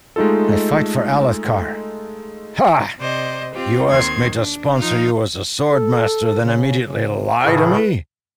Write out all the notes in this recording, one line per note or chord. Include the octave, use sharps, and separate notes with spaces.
G#3 A3 D#4 F4 A4
C3 C5 D5 D#5
C4 F4 G4
D#2 D#3 C4 C6 G#6
D4
F3 D#4 F4 F5
A4
C#3
C#3
A2 C#3 B4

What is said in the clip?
I fight for Alethkar. Ha! You ask me to sponsor you as a swordmaster, then immediately lie to me?